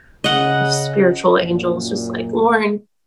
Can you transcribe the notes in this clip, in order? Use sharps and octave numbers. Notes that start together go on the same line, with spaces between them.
C#3 D#5 F#5
F#2 A#2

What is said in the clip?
of spiritual angels, just like, Lauren,